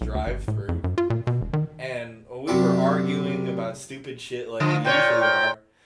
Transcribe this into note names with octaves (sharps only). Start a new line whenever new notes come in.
B1
D2
G1
A2
F2
F#2
F4
A#2
B2
E1
D#3
F#2 C3 G3 C4 D5
D3 F3
A#2 B4 C#5 G5
G5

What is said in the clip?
drive through and we were arguing about stupid shit like we usually are.